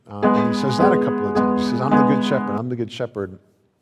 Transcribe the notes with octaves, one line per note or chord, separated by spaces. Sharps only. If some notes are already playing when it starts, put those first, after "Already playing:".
G#3 B3 G#4
G#3 B3 G#4
G#3 B3 G#4
G#3 B3 G#4